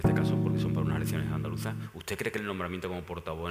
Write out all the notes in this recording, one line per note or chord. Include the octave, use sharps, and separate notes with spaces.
A2 D#3 F#3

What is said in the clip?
este caso, porque son para unas elecciones andaluzas, ¿usted cree que el nombramiento como portavoz